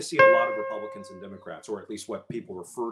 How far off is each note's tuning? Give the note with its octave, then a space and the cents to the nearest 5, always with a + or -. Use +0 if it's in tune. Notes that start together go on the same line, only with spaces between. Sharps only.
C5 +40